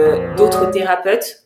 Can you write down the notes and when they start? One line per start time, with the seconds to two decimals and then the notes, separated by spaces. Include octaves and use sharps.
0.01 A#1 F2
0.15 B4 C5
0.36 F#4 C#5
0.52 G#3 D5 D#6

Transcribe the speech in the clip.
d'autres thérapeutes?